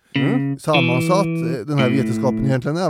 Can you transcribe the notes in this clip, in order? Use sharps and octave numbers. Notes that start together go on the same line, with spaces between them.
C#3
E3
A2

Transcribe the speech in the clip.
Mm. sammansatt eh, den här vetenskapen egentligen är.